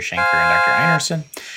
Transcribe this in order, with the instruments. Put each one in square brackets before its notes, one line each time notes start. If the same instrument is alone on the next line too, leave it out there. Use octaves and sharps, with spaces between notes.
[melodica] C5 F5 G#5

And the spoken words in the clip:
Schenker and Dr. Einerson.